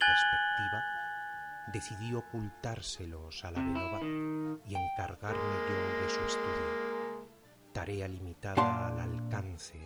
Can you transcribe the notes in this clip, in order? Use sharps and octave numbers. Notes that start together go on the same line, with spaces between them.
G#5 F#6 G#6 A6 F#7 G7
C3
E4
D#3
G5
G#3 A#3
A#2 D4 F5 F#5 A5 C6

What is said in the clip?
perspectiva, decidí ocultárselos a la veloba y encargarme yo de su estudio, tarea limitada al alcance